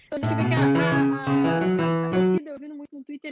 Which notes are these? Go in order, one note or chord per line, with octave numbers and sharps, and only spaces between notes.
A2
B2
C#3
E3
C#3
C#3
E3
F#3
E3
F#3